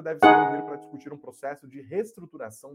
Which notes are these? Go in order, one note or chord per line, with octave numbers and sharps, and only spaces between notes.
D#4 G#4 F#5